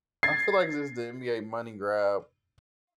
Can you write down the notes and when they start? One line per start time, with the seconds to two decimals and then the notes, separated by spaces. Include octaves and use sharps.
0.23 G#6 A6 C7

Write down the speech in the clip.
I feel like this is the NBA money grab.